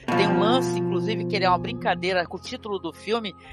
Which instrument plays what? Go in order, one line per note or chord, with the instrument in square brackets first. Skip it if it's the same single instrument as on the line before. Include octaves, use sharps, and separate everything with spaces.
[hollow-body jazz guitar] B2 F3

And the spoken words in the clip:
Tem um lance, inclusive, que ele é uma brincadeira com o título do filme,